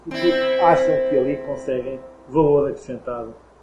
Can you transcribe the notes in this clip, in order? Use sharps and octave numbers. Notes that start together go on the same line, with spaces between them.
C4 E4